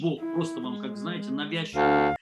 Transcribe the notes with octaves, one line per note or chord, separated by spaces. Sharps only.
E4
G#3
D2 F5